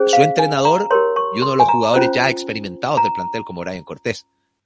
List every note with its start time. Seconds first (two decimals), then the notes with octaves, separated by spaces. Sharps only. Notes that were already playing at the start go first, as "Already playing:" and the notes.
Already playing: C#4 G#4 C5
0.13 F5
0.39 G#5
0.65 A#5
0.91 G4 A#4 C#5 C6
1.16 C#6
1.42 C6
1.60 G#5
1.69 A#5
1.94 C#4 F4 C5
2.97 A#5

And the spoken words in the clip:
su entrenador y uno de los jugadores ya experimentados del plantel como Brian Cortés.